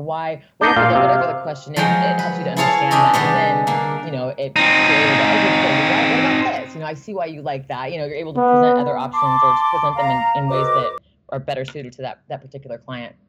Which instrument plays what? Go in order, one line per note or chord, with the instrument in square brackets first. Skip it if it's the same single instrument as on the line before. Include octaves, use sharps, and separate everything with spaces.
[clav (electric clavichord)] D4 D#4 [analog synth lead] G6
[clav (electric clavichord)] A#2 [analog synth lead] F5
[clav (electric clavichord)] C3
[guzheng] F3 F#3 G#3 C#5 G5
B4
E4 G#4 A4 C#5 F5
C#4 D4 D#5 G5 B5
C3 G3 G#3 B3
D3 A#3
[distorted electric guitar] C4 D#4
[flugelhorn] B3
[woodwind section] A5 C6 D6
F5 A#5
F#4 A4 B4 C5 D#5 D6